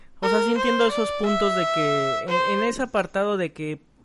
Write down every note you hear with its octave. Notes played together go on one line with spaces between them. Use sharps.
A#4
C5
D5
E5
C5